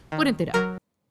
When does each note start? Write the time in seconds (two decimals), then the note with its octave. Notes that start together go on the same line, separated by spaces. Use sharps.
0.12 D#3
0.54 F#3 A#4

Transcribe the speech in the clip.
por enterado.